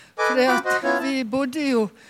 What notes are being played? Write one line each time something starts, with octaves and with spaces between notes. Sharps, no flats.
A4 B4 D#5 G#5 D6
D4
F4 F#4 G5 B5 D6
F#4 C5 D#5
B3 C#4 E4 F4 C#5
E4 A5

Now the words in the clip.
For vi bodde jo